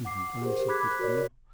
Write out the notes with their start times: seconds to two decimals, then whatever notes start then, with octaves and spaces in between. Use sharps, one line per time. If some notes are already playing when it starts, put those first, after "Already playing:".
0.05 F#5 D6 C7
0.41 G4 G#4 A#4 C5
0.68 B5 D6 F#6 G#6 B6
0.99 F#4 A#4 C#5 D5